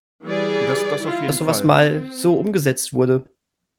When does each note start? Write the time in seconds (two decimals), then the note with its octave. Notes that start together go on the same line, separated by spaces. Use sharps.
0.24 E3 G3 G#4 D5
1.02 E4 F4
1.40 C4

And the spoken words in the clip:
Das das auf jeden dass so was Fall. mal so umgesetzt wurde.